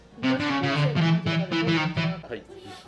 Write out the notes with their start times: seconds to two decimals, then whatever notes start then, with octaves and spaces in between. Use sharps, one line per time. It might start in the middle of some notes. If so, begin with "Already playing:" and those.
0.24 C3
0.40 D3
0.50 C#3
0.63 C#3
0.75 D3
0.96 F3
1.01 E3
1.27 E3
1.52 E3
1.68 E3
1.77 D#3
1.97 E3